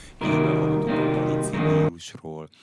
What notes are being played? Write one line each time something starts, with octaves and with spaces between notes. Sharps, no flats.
C3 D#3 G3 A#3 A#4
C3 D#3 G3 A#3
G2 D#3 A#3 A#4